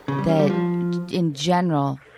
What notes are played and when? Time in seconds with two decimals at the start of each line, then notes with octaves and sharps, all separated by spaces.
0.08 C#3
0.19 G3
0.29 C#4
0.39 G3
0.50 F3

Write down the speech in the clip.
that in general,